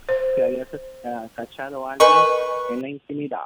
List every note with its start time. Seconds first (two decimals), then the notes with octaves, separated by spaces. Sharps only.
0.09 C5
2.00 A#4 B4 D#5 G#5 C#6